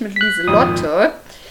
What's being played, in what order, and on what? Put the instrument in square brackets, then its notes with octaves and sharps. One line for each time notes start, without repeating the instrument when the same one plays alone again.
[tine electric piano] F#6 B6
[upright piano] G#1 F2 A#2 [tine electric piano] D#6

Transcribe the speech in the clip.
mit Lieselotte,